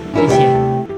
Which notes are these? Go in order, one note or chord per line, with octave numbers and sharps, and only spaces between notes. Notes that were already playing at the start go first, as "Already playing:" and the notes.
C#4 D4 E4 G4 A#4
C3 G3 A3 D5 E5 G5